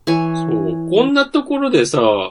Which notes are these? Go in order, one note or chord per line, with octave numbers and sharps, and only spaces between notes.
E3 C#5 G#5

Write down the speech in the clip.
そう。こんなところでさ、